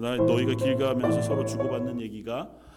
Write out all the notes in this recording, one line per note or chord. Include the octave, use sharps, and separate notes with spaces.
A2 E3 C5
C5
A2 E3 D5
C#5
C#5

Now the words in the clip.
나 너희가 길 가면서 서로 주고받는 얘기가